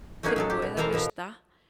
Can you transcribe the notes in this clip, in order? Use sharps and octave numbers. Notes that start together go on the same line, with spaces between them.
A3 A#3 C#4 D#4 F#4 G#4
F#3 G#3 A4
G4
B2
E3 C4 A4 A#4 F5 A#5
B2 F3 A#4